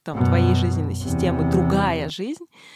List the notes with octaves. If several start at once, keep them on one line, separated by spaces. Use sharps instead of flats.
F#2 B2
E2 C3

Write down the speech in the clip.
там, твоей жизненной системы другая жизнь.